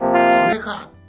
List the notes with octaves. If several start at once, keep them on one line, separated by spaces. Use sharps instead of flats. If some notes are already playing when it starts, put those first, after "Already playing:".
Already playing: C3 F3 A#3
F4